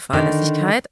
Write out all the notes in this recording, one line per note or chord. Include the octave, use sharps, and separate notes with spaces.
D3 D#3 D4